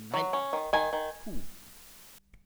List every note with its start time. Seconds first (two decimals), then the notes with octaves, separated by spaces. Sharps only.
0.14 F#3
0.33 C#4
0.53 D#3
0.73 D#3 G#5
0.93 D#3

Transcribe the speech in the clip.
Nein. Puh.